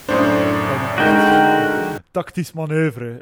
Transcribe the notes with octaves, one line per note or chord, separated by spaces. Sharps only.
F#2 A2 D4 C5
D3 G#3 D#4 F#4 G#4 A#4 G5 D7